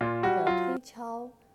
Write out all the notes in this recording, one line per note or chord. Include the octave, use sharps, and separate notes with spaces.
A#2 F4
G3 F#4
F#3 F4